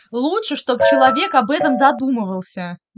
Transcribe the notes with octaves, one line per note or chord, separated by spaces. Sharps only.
C#5 E5 A#5 G6 A6
E6
D5 F#5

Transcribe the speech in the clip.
лучше, чтобы человек об этом задумывался.